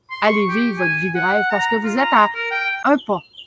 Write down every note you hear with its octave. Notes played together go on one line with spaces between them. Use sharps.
C6
C#6
G4
G#5
F#5
A#5
F4
A#5
A#4
G5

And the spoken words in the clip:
allez vivre votre vie de rêve parce que vous êtes à un pas